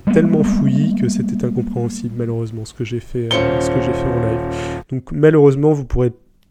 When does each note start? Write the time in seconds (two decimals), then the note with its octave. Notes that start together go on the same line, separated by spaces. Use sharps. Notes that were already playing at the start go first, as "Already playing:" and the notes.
0.07 G3 G#3 A#3 B3
3.31 D#1 C#4 C5 C#7 G7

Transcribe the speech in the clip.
tellement fouillis que c'était incompréhensible, malheureusement, ce que j'ai fait, euh, fait en live. Donc malheureusement, vous pourrez